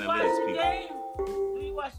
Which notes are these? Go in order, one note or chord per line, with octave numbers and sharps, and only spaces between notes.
E4 F4 A4 A#4 C5
G5 D#6
G4